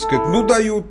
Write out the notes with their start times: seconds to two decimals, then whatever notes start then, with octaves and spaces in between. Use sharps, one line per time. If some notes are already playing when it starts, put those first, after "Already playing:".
Already playing: A3 A4
0.14 E4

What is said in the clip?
сказать, ну дают,